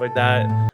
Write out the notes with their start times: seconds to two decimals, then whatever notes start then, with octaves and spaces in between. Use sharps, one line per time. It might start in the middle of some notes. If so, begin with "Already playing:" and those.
Already playing: A4
0.16 A2
0.49 A2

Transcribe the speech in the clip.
like that,